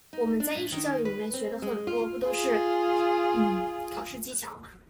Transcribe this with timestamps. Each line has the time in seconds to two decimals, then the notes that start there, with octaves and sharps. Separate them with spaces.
0.13 D#4
0.40 D4
0.55 A2
0.72 D#3
1.05 B4
1.33 C4
1.62 G#3
1.87 F4
2.24 F4 G#4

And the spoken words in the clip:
我们在应试教育里面学的很多，不都是，嗯，考试技巧嘛，